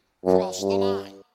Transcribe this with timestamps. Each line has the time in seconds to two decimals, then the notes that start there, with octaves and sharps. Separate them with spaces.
0.25 F#2
0.60 G2